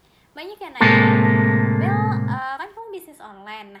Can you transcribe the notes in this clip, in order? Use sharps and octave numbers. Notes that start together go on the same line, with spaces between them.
A2 C3 G#3 A#3 A4